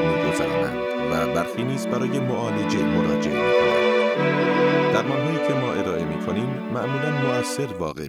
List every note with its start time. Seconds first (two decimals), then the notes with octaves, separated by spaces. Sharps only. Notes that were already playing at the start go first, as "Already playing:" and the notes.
Already playing: E3 D4 B4
0.67 B3 F#4 B4 D5
1.54 F#3 A3 E4 D5
2.42 E3 A3 D4 B4
3.29 A3 F#4 B4 D5
4.16 D3 F#3 B3 E4 B4
5.04 B3 D4 A4 D5
5.92 F#3 A3 D4
6.80 B3 D4 B4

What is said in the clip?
می گذرانند و برخی نیز برای معالجه مراجعه می کنند. درمانهایی که ما ارائه می کنیم معمولا مؤثر واقع